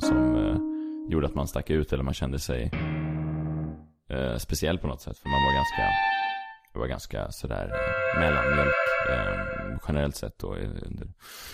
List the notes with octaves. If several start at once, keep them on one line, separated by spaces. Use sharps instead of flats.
C#4 D#4
D#2 C#3
A#5
G5 A5
C5 C#5 E5 F6